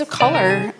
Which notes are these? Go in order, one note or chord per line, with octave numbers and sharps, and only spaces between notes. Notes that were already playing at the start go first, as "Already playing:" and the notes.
C2 C3 D#3 D5
A#4
G#4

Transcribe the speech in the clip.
of color